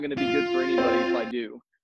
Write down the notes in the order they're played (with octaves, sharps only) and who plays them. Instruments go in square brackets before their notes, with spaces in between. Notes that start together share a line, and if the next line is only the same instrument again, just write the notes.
[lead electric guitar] F4
[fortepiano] C4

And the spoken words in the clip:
going to be good for anybody if I do.